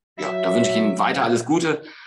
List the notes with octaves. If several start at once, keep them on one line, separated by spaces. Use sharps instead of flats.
F#3 E5